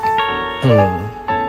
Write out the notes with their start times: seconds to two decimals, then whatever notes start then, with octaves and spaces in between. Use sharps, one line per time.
0.18 A#4 C#5
0.70 D5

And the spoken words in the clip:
うん。